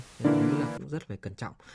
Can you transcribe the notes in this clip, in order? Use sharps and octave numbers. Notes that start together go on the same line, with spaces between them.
D3 E3 A#3 E4 A#4 D5